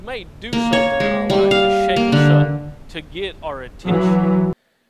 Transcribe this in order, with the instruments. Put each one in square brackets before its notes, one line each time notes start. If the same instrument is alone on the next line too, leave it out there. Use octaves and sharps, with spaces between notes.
[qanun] A#3
C#5
G#3
G3
F5
A#3
D3
[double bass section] E3 F#3